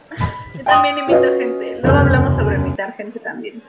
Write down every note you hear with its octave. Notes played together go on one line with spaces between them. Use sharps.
B5
G5 C6 D#6
C#4 F4 F#4 B4 D#5 F5
E1 C#2 F#2 C3 C4 G6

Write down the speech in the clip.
Yo también imito gente. Luego hablamos sobre imitar gente también.